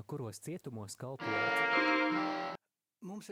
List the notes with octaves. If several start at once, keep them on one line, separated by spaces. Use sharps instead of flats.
E3 A#3 C#4
D#4 C5 C6 E6
F3 G4